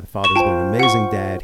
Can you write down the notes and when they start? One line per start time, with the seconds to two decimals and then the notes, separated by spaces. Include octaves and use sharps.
0.24 C#6 E7
0.36 F4 C5 G5 A5
0.79 F#5 C#6